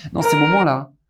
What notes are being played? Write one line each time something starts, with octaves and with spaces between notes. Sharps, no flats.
A#4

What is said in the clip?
Dans ces moments-là,